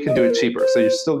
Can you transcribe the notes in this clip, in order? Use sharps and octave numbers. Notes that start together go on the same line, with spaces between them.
D#5
C5
A#4
C5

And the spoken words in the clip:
can do it cheaper. So you're still